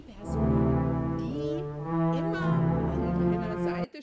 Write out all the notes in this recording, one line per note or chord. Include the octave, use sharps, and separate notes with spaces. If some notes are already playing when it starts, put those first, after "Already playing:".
D2 C3 E3
D3
E3
D2 C3 E3
F3